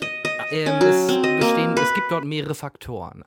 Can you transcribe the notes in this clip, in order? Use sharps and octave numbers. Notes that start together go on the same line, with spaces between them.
D#5
D#5
C#4
F#3
C4
D#5
A#3
B4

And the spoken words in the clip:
ähm, es bestehen, es gibt dort mehrere Faktoren.